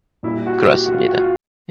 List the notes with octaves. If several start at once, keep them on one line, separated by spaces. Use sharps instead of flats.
A#2 G3 E4
F#4
G4
F#4
F4
F#4
F4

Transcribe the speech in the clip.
그렇습니다.